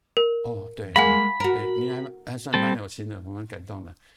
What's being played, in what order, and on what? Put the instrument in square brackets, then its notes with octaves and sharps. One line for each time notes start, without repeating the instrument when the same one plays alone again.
[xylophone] A#4
[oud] G#3 A#3 [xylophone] F5 F#5 G#5 [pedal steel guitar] B5
[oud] F#4 A#4
[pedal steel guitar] G3 C4 A4